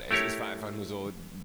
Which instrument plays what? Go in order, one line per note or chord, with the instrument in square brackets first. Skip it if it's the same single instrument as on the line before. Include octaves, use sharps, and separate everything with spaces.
[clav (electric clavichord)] A3 E4 G4 A#4 C#5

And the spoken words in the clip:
Es, es war einfach nur so,